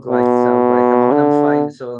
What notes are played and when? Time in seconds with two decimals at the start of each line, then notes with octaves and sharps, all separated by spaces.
0.10 B2
1.12 D3